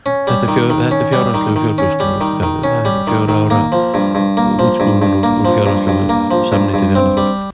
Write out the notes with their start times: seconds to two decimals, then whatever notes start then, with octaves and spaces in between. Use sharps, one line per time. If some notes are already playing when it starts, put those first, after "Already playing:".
0.06 C#4
0.27 G3
0.48 D#3
0.70 D#3
0.91 C#4
1.13 G3
1.34 D#3
1.56 D#3
1.78 C#4
2.00 G3
2.21 D#3
2.43 D#3
2.64 C#4
2.85 G3
3.07 D#3
3.29 D#3
3.51 A#3
3.72 F3
3.94 G2
4.15 G2
4.37 A#3
4.59 F3
4.80 G2
5.02 G2
5.23 A#3
5.45 F3
5.66 G2
5.88 G2
6.09 A#3
6.31 F3
6.52 G2
6.74 G2
6.95 C4
7.17 G3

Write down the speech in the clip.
Þetta er, fjör, þetta er fjárhagslegu fjörböskarður það er fjöra ára útskúfun úr, úr fjárhagslegu samniti við annað fólk.